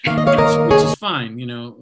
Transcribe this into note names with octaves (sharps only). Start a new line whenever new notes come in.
D#3 A#3 F5
D#5
C#5 F5
A#4 D#5
G#4 C#5